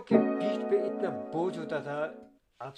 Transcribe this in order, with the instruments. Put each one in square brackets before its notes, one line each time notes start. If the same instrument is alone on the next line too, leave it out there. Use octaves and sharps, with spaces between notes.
[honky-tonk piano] A3 B3 C#4 F#4 D#5